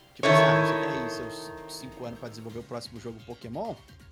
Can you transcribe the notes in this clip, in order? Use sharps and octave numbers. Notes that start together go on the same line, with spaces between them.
D#3 E4 A4 C#5